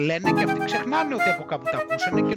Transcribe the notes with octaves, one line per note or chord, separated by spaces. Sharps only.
C#3 E3 G#3 A5
G#5
G5
G5
G#5
G5
F5
E5
D#5
E5
F#5
D#3 G#3 C4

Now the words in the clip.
λένε και αυτοί ξεχνάνε ότι από κάπου τα ακούσανε και